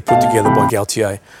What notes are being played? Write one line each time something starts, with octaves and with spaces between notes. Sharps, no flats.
B2 A3 F5 A5
C3 E3 A3 G5 B5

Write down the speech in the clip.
put together by Galthié.